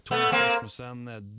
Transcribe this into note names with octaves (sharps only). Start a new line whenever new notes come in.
A3 B3
A#3 C4